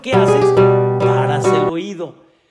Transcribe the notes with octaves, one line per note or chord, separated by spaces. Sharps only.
B2 G3
G#4
G4
B2 G3
B2 G3
B2 G3 F#4